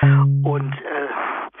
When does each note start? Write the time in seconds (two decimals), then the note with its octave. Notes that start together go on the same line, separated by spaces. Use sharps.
0.03 C#3